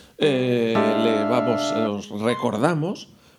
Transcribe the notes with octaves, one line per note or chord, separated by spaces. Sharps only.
G3
G#3 D4 G4 A4 E5 F5
C6